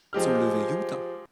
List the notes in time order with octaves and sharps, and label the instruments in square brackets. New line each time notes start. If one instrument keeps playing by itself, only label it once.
[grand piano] F3 G#3 G4 F6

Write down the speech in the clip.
zum Löwe Judah.